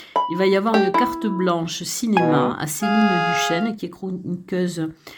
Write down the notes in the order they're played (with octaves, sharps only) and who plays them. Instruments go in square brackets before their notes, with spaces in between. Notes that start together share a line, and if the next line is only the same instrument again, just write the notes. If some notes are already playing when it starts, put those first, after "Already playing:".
[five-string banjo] B5
G4
E4
[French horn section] B2 [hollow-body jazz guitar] G#5
[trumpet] G#4 [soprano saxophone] F5